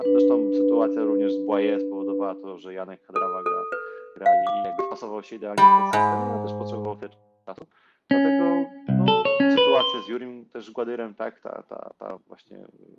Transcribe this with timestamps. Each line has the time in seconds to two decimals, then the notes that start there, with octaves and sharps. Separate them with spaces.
0.01 D4 B4
3.16 A4
3.46 A4
3.72 B4
4.26 F5
4.47 D6
4.79 G4
5.58 G3
5.93 G#2
8.11 C#4
8.89 C2
9.08 A4
9.25 C#5
9.40 C#4
9.57 B4
9.80 C6